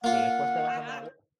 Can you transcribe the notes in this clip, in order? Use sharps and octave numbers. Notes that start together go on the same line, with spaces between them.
A#3 F4 F#5